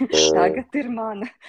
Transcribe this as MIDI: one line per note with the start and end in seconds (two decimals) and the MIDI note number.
0.13 0.53 39